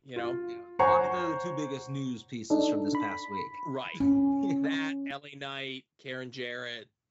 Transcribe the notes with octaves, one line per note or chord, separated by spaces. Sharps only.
F4
C5 C#5 F#5 G#5 A#5 C#6
D4 D#4 A4
B5
C#4